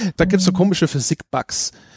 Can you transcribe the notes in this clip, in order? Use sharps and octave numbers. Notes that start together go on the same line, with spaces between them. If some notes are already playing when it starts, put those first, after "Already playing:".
F#3